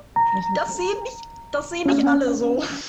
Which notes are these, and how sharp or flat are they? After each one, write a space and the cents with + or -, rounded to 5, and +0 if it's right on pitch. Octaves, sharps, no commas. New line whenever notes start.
A#5 -15
C#4 +20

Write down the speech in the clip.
Das sehen nicht, das sehen nicht alle so.